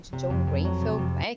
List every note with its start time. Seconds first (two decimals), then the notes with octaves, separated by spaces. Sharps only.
0.13 C3
0.30 F2
0.47 F2
0.65 F#3
0.82 C3
0.98 F2